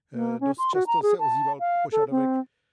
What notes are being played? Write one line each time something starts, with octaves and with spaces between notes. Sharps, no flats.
A#3
C#4
C6
F#4
A#5
G#4
A5
F5
A4
C4